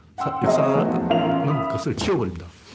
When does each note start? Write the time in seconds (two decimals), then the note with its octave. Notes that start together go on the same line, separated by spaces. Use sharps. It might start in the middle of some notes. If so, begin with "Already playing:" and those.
0.18 F#5 G5 C6 E6
0.44 F#3 G#3 C4 G#4 C#5 D#5
0.75 F3 A3 B3 D#4 F#4
1.10 A1 C#4 F4 A#4 F5 F7
1.50 E5 B5 D#6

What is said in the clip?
사, 역사는 그것을 치워버립니다.